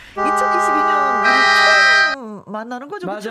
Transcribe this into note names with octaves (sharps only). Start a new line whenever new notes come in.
G#3 G4
D#5 E5 G5